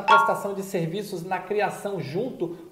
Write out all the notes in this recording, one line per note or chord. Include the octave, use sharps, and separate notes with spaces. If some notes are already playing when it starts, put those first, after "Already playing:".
A5 A#5 C#6 F6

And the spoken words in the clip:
prestação de serviços, na criação junto